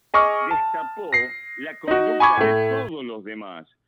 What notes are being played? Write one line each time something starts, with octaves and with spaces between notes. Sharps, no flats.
G#4 D#5 C#6 D6 F6
A5
A#6 C7
D#4 F#4
G#5 B5 C#6 D6 G#6
A2 A3